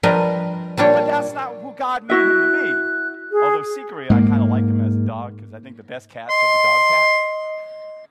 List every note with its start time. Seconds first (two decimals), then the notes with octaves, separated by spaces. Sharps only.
0.03 F3 G3 D4 A#4 B4 D#5
0.77 A#2 G3 D4 C#5
2.10 E4 F#4 E5 F#6
3.32 G#4
4.10 G#2 A#3
6.30 D#5 C6